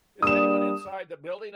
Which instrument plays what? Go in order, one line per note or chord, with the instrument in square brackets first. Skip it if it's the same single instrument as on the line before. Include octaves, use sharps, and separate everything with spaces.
[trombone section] G3 A#3 D4 [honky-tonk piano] D#6 E7